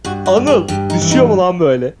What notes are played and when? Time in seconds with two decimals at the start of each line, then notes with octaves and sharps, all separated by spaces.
0.05 G2 F#4
0.26 F#4
0.37 G2
0.47 G#4
0.68 G2 G4
0.90 D#4
1.01 E3
1.11 D#4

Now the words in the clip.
Anıl düşüyor mu lan böyle?